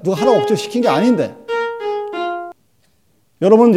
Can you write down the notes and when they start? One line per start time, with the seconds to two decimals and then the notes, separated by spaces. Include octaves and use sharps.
0.17 G#4
0.82 A#4
1.48 A#4
1.80 G#4
2.13 F4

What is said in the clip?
누가 하라고 억지로 시킨 게 아닌데 여러분